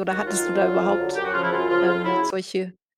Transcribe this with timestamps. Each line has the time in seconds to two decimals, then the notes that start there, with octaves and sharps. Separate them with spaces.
0.09 D#2 F#4
0.27 D#3 F#3 F4
0.44 F2
0.62 D3 F#3
0.80 F2
0.99 D3 F#3
1.15 F#2 G4
1.24 F#4
1.34 C#3 F3 F4
1.43 E4
1.52 F#2 F4
1.69 C#3 F3 F4
1.87 F2 F4
2.04 C#3 F#3 E4